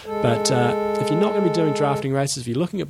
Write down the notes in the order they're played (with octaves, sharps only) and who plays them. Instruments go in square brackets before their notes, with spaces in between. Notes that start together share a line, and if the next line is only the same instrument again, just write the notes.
[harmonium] G#3 A4